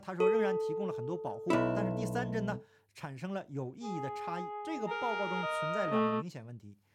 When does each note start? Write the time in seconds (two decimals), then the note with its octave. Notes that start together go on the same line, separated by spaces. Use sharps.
0.20 A4
1.50 B1 E4
3.83 G#4
4.88 A#4
5.43 D#5
5.90 A3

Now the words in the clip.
他说仍然提供了很多保护，但是第三针呢，产生了有意义的差异。这个报告中存在两个明显问题：